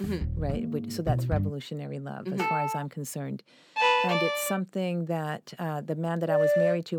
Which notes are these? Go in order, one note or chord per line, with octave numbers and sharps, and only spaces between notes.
E2
D#1
G#2 A#3
B2 E4
G2 D4
A4
B4 A5
D5
D5